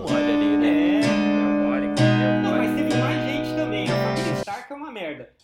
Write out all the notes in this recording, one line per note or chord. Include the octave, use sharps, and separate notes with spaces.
D2 D3 G#3 D4
D2 D3 G#3 D4
B2 G#3 B3 D#4
B2 G#3 B3 D#4
D2 C3 G3 C4 F4